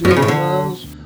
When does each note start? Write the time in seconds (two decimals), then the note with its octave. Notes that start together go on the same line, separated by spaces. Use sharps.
0.05 F#2
0.11 F3
0.16 C#3
0.22 A2
0.28 D3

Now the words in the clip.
direitos humanos,